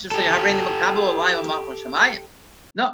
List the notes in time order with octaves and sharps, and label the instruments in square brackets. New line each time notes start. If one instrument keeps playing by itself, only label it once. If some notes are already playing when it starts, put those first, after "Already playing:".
[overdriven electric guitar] G4 A4